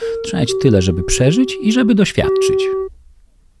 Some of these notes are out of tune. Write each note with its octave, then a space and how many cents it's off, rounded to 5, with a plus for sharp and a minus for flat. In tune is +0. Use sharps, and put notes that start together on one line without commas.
A#4 -35
G4 -45
G4 -40